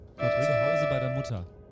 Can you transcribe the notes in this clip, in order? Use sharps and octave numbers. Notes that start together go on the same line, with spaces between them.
D5 E5